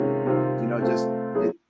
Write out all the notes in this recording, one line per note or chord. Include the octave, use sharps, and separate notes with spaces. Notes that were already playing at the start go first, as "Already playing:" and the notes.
Already playing: C3 D#3 G#3 C#4 F4
C3 D#3 G3 C4 F4
A3 C4 F4
F#3 B3 E4 G#4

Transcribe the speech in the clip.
you know, just it.